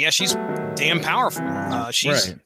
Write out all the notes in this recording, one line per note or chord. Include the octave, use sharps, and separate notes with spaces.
G3 B3
F#3 A3
D#3 F#3
C3 E3
G2
G2
C3 E3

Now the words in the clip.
Yeah, she's damn powerful. Uh, she's Right.